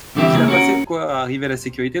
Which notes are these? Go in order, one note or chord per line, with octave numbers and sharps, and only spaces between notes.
C2 F2 D3 E3 G4 E5
C#3 A#3 G#4
C#4 F#4 A#4